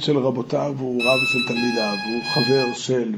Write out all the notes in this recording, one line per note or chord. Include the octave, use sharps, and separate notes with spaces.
E6
G#5
G#5